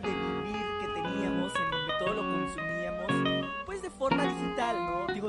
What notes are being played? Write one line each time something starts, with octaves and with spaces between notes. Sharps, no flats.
F#3 A#3 C#4 G#4
G#4
F3 G#3 C#4 B4
C#5
B4
D#5
F#3 C#5
C#4
D#5
C#3 F#3 A#3 C#5
D#5
C#5
F3 A#3 C#4 A#4
G#4
F#4
G#4
F4
F#4